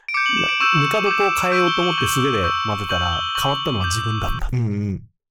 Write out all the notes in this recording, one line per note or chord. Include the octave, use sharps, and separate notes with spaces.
D7
D6 G6 C#7
F#7
E7
D7
C#6 E6 G6 E7
D6 G6
C#6 E6 G6 D7
G7
F#7
C#6 G6
C#6 E6 G6
C#6 G6 F#7
G7
C#6 G6 F#7
D6 G6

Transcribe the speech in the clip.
なぬか床を変えようと思って素手で混ぜたら変わったのは自分だったっうんうん。